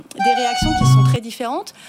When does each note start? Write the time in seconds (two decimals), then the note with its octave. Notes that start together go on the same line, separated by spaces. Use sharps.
0.19 G5
0.35 F#5
0.62 A#3 D#4
0.81 C3 C#6